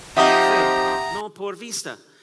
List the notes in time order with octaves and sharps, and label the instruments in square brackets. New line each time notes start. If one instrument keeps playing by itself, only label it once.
[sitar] F3 C4 D#4 [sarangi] G4 [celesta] E5 F#5 D#6 [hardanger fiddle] A#5